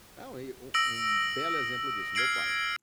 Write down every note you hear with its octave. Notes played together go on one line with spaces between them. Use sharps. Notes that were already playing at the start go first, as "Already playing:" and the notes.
D#6 E6 A#6 D7 F#7
F6 G#6 C7 D7 F#7